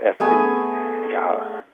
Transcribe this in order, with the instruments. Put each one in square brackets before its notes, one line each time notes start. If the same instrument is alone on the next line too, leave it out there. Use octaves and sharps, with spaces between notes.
[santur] A3 B3 G#4 G#5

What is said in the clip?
erst in ja,